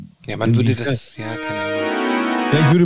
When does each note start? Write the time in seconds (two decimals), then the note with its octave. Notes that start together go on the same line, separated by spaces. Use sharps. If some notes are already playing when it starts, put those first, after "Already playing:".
1.16 D#4 A#4
1.68 A3 B3 C#4 E4 F#4 G5
2.23 A#3 B3 D#4 F#4 G#5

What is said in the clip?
Ja, man würde das, ja, keine Ahnung. Vielleicht würde